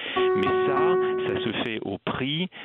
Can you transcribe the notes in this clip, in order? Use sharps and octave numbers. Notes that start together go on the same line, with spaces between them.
F#4
F#4
F#4